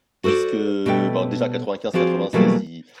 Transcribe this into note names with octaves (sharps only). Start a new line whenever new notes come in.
F#4 A4 A#4 C5 D5
B2 G3 A3 A4 G5
F3 C4 F#4 G#4 D5
B2 E3 F#3 G3 A3 A#3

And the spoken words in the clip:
puisque bon, déjà 95-96, il,